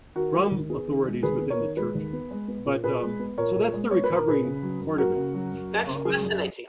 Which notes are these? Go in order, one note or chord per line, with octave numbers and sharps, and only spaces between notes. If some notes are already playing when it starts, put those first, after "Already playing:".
D#3 F#4 A#4
G#3
D#2
B3 G#4
D#3
G#3
D#2 G#4 B4
B3
A#4 C#5
D#3
G#3 G#4 B4
D#2
B3
G#3
B3
A#2
A#2 G#4 B4
G#3
B3
A#2 A#4 C#5
A#2
G#3
B3 C#5
B4
A#2
A#4
A#2 G#4 B4
C#3
F#3
F#2
A#3 F#4 A#4
C#3
F#3
F#2
A#3
C#3
A#4
F#3 G#4
F#2